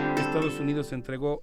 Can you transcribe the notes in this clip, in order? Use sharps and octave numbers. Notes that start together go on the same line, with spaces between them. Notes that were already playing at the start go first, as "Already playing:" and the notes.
Already playing: D3 G3 C4 D4 F4 G4
A4
A4